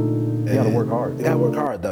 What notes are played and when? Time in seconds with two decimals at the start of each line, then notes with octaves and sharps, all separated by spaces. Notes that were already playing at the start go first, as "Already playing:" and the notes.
Already playing: A#2 D3 A3 D#4 A4
0.50 C3 D#3 A3
1.23 C3 A3 D4 F4 A#4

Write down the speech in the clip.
You got to work hard. you gotta work hard though.